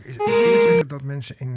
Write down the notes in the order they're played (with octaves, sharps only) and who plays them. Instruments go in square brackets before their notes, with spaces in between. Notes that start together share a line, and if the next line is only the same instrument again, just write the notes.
[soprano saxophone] G#4
[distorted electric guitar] G#3 [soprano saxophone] A#4
[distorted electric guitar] A#3
G#3
F3